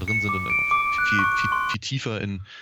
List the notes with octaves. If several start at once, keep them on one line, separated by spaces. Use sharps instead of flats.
C#7
D6
D7
D6
F#6
C#6
C6